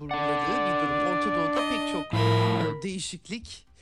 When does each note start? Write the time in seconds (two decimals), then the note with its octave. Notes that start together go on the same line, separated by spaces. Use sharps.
0.11 D4 D5 F#5
1.55 D#5
2.13 A2 F3 E4 F4 A#4 B5